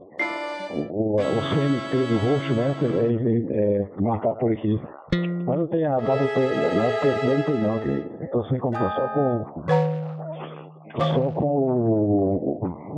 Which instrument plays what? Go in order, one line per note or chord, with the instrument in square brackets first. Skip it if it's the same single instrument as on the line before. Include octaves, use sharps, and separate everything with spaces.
[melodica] D4 [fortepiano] E4 F4 [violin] D5 [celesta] C7
[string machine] C#3 E4 [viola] C#4 E5
[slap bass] F3
[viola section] G#4 A4 E5
[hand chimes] A3 D#5 G5 G#5 D#6 G6
[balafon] D#3 B4 F#5 A#5
D#3 C5 F5 D6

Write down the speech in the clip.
o, o CNP do roxo, né? É, é, marcar por aqui. Mas não tem a WP, lá do PSD não tem não, que estou sem computador, só com só com o,